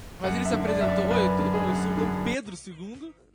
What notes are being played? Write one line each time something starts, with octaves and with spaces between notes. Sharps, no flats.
F#2 F#5
E5
D3
D5
F#2 E5
D5
F#2 B4
D3
G#4
F#2
D3 G#4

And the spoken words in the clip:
Mas ele se apresentou. Oi, tudo bom? Eu sou o Dom Pedro II.